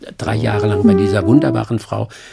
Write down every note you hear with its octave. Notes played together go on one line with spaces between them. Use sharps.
D#2
G#4
G4
E4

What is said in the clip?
drei Jahre lang bei hm. dieser wunderbaren Frau